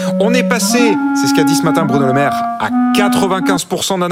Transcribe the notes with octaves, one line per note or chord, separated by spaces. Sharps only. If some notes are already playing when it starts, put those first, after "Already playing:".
Already playing: F#3
G3
A#3
C#4
D4
C#4
C#4
G3
A#3
A#3
B3
C#4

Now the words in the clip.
On est passé, c'est ce qu'a dit ce matin Bruno Le Maire, à 95% d'un